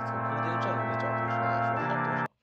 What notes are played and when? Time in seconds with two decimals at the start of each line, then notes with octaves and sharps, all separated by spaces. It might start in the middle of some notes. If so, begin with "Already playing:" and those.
Already playing: A#2 A3 C4
0.29 D5
0.78 E5
1.28 F5
1.77 C3 E3 A#3 D4 A5